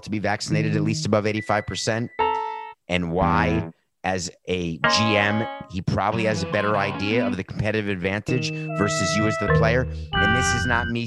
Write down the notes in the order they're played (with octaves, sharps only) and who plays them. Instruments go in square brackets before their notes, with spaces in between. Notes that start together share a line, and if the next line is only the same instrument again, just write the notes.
[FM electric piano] D#3
B6
[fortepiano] A4 A#5
[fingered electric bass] E2
[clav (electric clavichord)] A#3 [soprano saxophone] C#4 [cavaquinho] D#5 C6
[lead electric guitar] F#3
E3
F#3 C6
C#2
C#4
B3
[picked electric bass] D#3 [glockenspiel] E7
[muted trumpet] E5
[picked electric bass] D#2 [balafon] D#3 A#4
[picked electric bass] D#1 F2 [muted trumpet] G4 [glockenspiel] F#6 G6 F#7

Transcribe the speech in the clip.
to be vaccinated at least above 85% and why as a GM he probably has a better idea of the competitive advantage versus you as the player. And this is not me